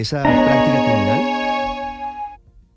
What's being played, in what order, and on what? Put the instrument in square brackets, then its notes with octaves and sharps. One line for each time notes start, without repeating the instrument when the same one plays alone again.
[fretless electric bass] B3 D4 [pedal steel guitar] G#4 D#5 A#5 [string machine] C#5 [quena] G#5